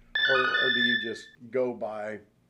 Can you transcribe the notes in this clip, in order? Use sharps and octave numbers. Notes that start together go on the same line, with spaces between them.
A6
F#6
D#6
F#6
A6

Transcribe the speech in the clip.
or or do you just go by